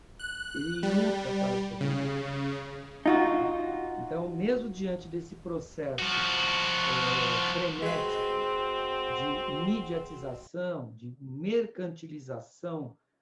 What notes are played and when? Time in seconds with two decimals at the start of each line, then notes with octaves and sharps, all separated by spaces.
0.19 F#6
0.83 G3
1.81 C#3
3.06 D#4 F4 F#4
5.99 F3 F#4
7.82 G#3 C4 F#4 B4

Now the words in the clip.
Ele luta para sobreviver. Né? Então, mesmo diante desse processo é, frenético de mediatização, de mercantilização